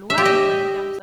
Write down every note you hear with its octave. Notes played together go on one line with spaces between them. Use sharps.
E5
G4
D#5